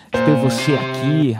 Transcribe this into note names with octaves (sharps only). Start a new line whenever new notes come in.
A#2 C5
C3